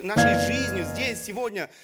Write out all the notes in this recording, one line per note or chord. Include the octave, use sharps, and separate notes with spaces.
F#1 E2 D5 F5 G#6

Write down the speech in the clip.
нашей жизнью здесь, сегодня.